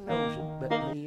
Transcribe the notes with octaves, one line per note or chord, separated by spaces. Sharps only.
D#3 A#3
D#3
A#3 D#4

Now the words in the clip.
knows it but me